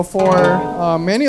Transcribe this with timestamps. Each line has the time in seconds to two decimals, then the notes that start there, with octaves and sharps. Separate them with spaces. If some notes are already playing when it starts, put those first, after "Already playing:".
0.19 G#3
0.25 E3
0.32 B3
0.38 D3
0.44 D#4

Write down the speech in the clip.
for uh, many